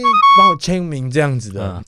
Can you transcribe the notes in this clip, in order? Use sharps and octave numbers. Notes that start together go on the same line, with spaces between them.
C#6
D#6
C#6